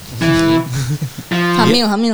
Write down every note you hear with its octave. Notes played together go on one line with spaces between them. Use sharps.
E3
F3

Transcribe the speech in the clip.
anjing Hamil, Dia hamil.